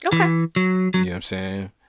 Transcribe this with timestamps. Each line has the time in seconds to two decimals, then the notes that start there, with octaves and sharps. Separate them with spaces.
0.12 E3
0.56 F#3
0.94 F#3